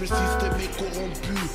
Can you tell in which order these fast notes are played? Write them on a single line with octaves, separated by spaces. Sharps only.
A3 B3 B4